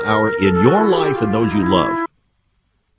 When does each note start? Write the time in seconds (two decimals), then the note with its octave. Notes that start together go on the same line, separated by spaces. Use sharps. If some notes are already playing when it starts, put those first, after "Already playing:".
Already playing: A#4
0.42 A4
0.54 A4
0.66 F#4
0.78 E4
0.91 G4
1.14 F4
1.39 E4
1.51 D#4
1.63 E4